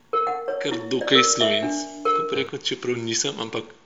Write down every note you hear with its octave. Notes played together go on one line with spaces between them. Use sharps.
A#4
F#5
C#5
E4
D5
A#4
E5
D4
A#4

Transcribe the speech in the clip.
kar dokaj slovenc, ko preko, čeprav nisem, ampak